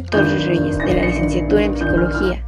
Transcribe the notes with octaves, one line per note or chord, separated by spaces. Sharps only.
G#1 G2 D#3 G6
G#1 G2 D#3
G#1 G2 D#3 A#6
C7
C#7
G#1 G2 D#3
G#1 G2 D#3
G#1 G2 D#3 G6
F6
D#3 F6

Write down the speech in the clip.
Torres Reyes, de la licenciatura en Psicología